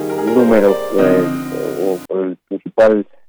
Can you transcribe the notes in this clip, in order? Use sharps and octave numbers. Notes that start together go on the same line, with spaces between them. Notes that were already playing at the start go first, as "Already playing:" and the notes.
Already playing: D#3 G3 A#3 D#4 G#4
A#4
G#4
A#4
C5
D5
D3 F3 C4 D#4 D#5